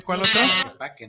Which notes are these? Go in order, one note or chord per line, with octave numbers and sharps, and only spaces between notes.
A3
G#3
F#3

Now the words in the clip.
cuál otro? Tlaquepaque,